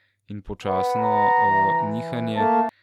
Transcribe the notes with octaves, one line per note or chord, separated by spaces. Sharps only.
B3
A#5
E3
A3 A#3 A5